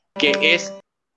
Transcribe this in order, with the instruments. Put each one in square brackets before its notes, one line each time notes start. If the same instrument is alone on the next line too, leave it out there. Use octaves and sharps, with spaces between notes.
[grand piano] G3
C#4
G3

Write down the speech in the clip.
que es